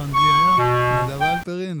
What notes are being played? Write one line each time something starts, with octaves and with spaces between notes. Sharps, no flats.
C#6
B2
G5